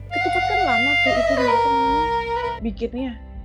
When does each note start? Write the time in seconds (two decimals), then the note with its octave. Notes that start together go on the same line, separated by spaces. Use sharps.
0.12 F5
0.21 F#5
0.30 F5
0.40 F#5
0.49 F5
0.57 F#5
0.67 F5
1.07 D#5
1.17 E5
1.28 D#5
1.37 B4
1.48 A#4
2.37 B4
2.43 A#4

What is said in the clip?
ketupat kan lama tuh itunya apa namanya? Bikinnya.